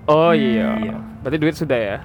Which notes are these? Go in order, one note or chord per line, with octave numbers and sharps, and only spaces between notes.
A3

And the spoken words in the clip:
Oh iya. Iya. Berarti duit sudah ya.